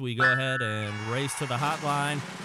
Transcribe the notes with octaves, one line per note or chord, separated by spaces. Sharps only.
E6 F#6 G#6 A6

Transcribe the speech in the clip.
We go ahead and race to the hotline